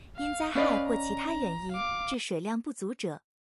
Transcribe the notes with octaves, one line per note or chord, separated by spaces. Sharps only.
F5
C#4 B4 D5 D#5 F5
A#5
F5 D6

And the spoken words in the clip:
因灾害或其他原因致水量不足者；